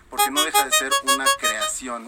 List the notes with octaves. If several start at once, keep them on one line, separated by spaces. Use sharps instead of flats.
G#4
F#4
G#4
D#5
C#5
C#5
C#5
D#5
D#5